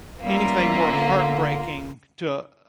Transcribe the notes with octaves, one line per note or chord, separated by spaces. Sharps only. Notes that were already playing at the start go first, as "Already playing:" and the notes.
G3 A#3 B3 C#4 F4 E5
D3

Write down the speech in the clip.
anything more heartbreaking to a,